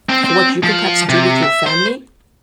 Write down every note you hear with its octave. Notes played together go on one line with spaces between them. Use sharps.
C4
C4
F3
C3
E5
C5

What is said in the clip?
for what you could perhaps do with your family.